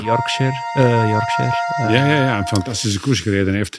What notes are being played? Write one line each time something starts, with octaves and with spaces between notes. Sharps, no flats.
F5 A#5